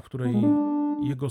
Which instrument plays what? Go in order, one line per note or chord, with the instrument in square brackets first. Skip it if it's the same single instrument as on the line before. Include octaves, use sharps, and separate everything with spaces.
[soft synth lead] B3
G#3
D4